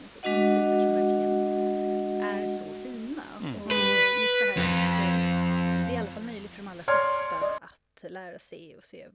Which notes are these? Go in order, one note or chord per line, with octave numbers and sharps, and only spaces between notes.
G#3 D4 F#4 D#5 F#5
B4
F2
C#5 D5 C6 F6 G#6
D5 D#5